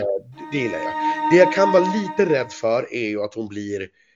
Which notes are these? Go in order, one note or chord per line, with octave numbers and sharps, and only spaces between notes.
D#4 A#5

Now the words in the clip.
Eh, det, det gillar jag. Det jag kan vara lite rädd för är ju att hon blir